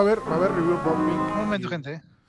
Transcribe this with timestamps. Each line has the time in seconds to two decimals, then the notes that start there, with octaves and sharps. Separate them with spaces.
0.16 C4
0.26 F2 C#3 F#3 A3 C#4
0.41 D4
0.55 C#4
0.84 G#2 D#3 F#3 B3
0.98 C4
1.09 B3
1.14 C4
1.28 G#3